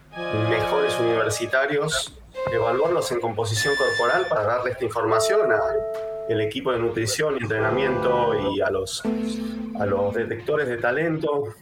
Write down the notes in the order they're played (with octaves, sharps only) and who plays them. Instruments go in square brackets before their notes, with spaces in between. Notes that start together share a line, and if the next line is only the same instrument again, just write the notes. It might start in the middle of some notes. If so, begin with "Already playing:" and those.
[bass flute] F3 [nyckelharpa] D5 D#5 [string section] G#5
[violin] C5
A6
[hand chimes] A4 E5
[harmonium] D2 F3 G4 B4
[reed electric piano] A3 B3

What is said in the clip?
mejores universitarios, evaluarlos en composición corporal para darle esta información al equipo de nutrición y entrenamiento y a los, a los detectores de talento